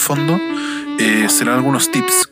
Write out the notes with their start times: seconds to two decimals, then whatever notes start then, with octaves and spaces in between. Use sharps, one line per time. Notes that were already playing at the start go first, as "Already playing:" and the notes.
0.15 E4
0.50 D4
0.86 D4
1.57 E4
1.92 F#4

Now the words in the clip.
fondo eh, serán algunos tips,